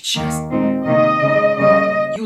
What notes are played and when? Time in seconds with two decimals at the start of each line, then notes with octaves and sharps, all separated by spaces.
0.14 D#2 D#3 A#3
0.51 A#2 G#3 C4 D#4
0.86 C3 D#3 A#3 D#4 D#5
1.22 C#3 G#3 D#4
1.59 C#3 G3 A#3 C#4 D#5